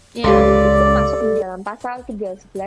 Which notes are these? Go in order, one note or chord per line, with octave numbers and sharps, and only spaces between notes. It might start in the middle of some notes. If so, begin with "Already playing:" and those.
C#2 G4 A4 D5 F5 C6